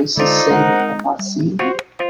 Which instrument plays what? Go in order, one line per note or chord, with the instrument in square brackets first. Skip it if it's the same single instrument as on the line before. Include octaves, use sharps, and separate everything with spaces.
[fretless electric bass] D3 G#3 [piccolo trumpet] D#4 [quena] A4 [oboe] D5
[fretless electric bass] G#3 [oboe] A#4 [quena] F#5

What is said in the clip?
esse servo compassivo